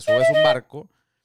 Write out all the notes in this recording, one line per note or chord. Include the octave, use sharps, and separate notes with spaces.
D#5
E5
D#5